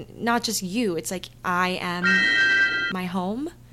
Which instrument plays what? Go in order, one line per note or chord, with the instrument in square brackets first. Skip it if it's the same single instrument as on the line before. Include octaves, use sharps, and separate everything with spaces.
[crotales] F6 A#6 E7 [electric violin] G6 B6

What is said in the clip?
not just you it's like i am my home.